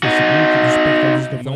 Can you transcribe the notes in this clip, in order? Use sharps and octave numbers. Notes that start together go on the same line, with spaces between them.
D#4 F#4